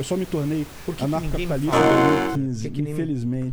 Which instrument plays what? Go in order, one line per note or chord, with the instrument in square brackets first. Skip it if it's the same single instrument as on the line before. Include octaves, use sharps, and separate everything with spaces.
[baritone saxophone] F#2 [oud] A#3 D#4 [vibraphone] E4 [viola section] F#5 C6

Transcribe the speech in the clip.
Eu só me tornei anarcocapitalista em 2015, Por que que infelizmente.